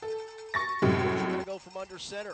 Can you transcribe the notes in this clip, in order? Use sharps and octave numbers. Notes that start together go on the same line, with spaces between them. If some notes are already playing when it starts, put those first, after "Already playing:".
A4
C#6 A6 A#6
F#2 A2 C3 G3 G#3